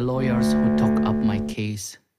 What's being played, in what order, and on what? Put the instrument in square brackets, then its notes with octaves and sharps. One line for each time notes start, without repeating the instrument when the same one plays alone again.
[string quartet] D2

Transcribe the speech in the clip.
lawyers who took up my case